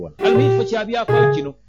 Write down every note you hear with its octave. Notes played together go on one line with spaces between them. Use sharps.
G4
A#2
B2 G#4
C3
C#3